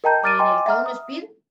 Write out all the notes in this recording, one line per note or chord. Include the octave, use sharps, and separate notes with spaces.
A#4 D#5 G5 A5 A#5 G6
D6 F6 A6 D7 D#7
D#5 G5 G#5 A#5 C6 D6
E5 F#5 A#5 F6
D#6